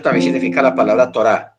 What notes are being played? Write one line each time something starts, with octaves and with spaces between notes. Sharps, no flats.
F3 C4 C#4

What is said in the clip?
también significa la palabra Torah,